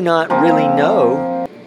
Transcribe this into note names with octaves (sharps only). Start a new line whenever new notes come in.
F3 A#3 C4 F4